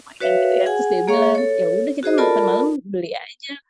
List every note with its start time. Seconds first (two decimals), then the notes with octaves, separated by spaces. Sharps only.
0.20 F#4 B4 C#5 E5 F5
0.66 G#4 F#5 G#5
1.07 A#3 G#4 C#5 F5 C#6
1.35 A4 C#5
2.03 F#4 G#4 C5 D#5
2.18 F4 A4 A#4 D5 A5 B5